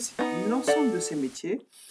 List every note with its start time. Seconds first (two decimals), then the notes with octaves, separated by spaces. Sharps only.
0.19 B3 D#4
0.67 A4 D5 F#5